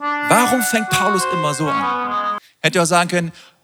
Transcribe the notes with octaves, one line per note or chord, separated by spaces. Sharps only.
D4
F#5
F#4
C5
C#4
B3
G#3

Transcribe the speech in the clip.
Warum fängt Paulus immer so an? Hätte auch sagen können,